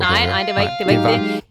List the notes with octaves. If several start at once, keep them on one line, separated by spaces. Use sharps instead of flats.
F5 C6
F#3 D#4 G4
G#3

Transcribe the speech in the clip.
Nej, nej, det var ikke det. Var det, var, ikke det.